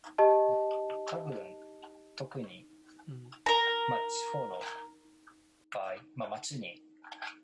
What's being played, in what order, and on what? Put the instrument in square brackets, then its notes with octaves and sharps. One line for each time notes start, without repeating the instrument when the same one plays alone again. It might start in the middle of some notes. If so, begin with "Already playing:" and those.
[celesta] G4 D#5 A5
[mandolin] A#4 A#5